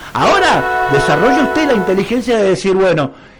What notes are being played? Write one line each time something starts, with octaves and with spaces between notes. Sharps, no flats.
F#4 A4 B4 E5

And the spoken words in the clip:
Ahora desarrolla usted la inteligencia de decir, bueno,